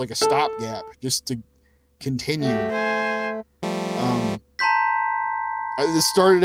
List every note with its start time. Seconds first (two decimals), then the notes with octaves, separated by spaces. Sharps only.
0.21 A4
2.41 A3 F#4 G4
2.72 C5 G#5
3.63 F3 G3 A3
4.59 A5 A#5 C6 G6 B6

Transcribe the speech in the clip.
like a stopgap, just to continue. Um, I, this started